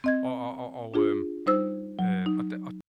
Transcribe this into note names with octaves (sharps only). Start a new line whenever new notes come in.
C4 D#5 G#6
D4 F4 G#4
G3 D#4 C5 E6
F#3
D#4